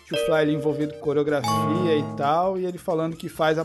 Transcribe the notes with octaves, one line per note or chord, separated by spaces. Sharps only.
A#4 D5
A2 D#3 G#5 C#6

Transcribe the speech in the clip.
que o Fly ali envolvido com coreografia e tal, e ele falando que faz a